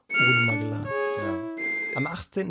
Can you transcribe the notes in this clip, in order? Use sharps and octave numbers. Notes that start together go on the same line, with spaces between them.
F6 C#7
D4
G#4 C#5
E4
C7